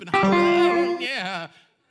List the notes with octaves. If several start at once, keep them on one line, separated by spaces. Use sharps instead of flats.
G4
G3
F4